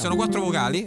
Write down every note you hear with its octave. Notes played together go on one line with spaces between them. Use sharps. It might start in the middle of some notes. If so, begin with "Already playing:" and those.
G#3 F4
G3
G3